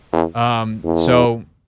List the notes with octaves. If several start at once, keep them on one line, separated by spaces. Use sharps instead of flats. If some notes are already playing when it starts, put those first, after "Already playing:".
E2
E2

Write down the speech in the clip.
Um, so